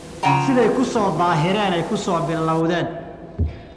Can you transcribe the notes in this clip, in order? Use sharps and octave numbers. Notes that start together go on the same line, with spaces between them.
C#3 F3 F#5 G5 A#5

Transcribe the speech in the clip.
siday ku soo daahireen ay ku soo bilowdeen.